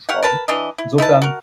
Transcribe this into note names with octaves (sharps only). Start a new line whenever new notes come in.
G4 C#5 F5 F#5
A#4 B4 A5 B5
E3 D4 D#5
E4
D#4 E4 B4 A5
F#4 A#4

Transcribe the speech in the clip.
schrauben. Insofern